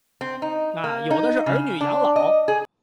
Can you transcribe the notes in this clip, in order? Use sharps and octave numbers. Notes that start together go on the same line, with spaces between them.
C4
D#4
A#3
D#4
C#3
D4
D#5
G#4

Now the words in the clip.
啊，有的是儿女养老，